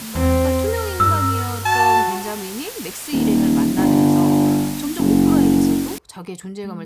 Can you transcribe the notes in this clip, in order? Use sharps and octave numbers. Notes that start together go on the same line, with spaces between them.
E2 C4
A#4
G2 E6
F#4 A5
D#1
G1
F#1